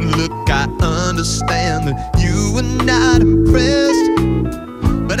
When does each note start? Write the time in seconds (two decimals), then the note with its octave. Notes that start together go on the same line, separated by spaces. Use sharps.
0.05 F4
0.31 A#5
0.47 F#4
0.82 D5
1.06 E6
1.41 F#5
1.92 A5
2.74 E4 A4